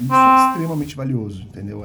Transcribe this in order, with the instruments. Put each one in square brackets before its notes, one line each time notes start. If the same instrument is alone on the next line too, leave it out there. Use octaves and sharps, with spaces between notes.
[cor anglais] C4